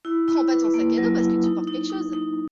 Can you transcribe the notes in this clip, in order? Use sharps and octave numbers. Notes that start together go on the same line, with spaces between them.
E4
E4
B4
A#3
F#3
E4
D#4
D#4
D#4
D#4